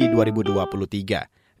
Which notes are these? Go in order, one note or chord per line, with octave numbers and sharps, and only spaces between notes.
E4
A2
G4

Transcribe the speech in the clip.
di 2023.